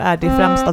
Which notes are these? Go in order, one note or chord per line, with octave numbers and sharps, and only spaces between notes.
C4